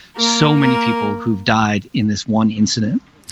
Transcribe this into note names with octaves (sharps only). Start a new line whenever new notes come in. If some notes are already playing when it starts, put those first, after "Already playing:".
A#3 A#4
A#3 A#4